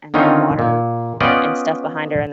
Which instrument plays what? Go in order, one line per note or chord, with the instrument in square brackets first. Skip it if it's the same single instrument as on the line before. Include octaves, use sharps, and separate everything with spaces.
[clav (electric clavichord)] D3 D#3 C4 C#4 D#4 F4
A#2
B3 C#4 F4 D5 D#5 G5